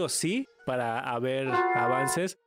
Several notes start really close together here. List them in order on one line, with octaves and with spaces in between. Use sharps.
A4 F#4 F4 B4